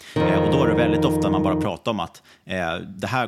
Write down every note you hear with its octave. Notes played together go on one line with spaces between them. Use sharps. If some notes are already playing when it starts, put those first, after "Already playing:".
F2 D#3